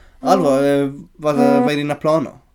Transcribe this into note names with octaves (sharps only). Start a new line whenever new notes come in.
C4
B3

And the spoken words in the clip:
Allvar, eh, vad, vad är dina planer?